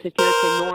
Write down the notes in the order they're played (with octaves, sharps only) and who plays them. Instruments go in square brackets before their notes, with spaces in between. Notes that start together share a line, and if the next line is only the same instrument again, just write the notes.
[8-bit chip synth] A#4 C5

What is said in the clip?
sentido de que no